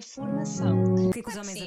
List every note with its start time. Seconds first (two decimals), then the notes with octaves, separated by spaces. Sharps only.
0.17 C#3 E3 G#3 C#4
0.55 A2 F3 F#3 A#3 C#4